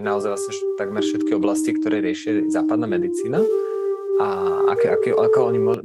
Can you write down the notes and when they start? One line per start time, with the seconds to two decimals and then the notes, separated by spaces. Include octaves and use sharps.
0.04 G4
0.67 G4
0.99 D#4
2.25 D#4
2.87 F4
3.19 G4
3.35 A4
3.51 G4
4.13 G4
4.76 A#4
4.88 A4
5.00 G4
5.12 A4
5.39 G4